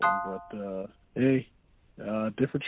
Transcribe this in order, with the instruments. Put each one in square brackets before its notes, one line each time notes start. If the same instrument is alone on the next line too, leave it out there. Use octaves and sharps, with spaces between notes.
[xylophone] F5 A5 C6 D#6 F#6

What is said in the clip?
one, but uh hey, uh different